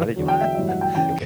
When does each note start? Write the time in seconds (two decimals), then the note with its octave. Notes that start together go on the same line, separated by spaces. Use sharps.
0.16 E2 D3 F#3
0.28 G5
0.41 E5
0.54 A1 G2 F#3 E5
0.69 F#5
0.81 G5
0.95 C#3 E3 G5